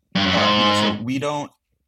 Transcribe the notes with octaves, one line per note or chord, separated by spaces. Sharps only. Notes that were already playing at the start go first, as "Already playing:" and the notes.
G2
F#2
G#2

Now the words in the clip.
uh, you know, so we don't